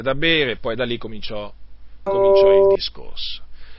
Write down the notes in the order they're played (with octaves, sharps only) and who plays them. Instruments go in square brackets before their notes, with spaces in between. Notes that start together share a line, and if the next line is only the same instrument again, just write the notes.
[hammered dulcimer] G3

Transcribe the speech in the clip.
da bere, poi da lì cominciò cominciò il discorso.